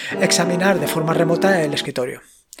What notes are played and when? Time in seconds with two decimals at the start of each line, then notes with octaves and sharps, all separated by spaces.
0.11 C#3 G3 A#3 E4
0.44 C#3 F#3 A#3 C#4 F#4
0.76 D2 D3 F#3 C#4 E4
1.09 G2 E3 A#3 D4 F#4
1.42 D2 C#3 E3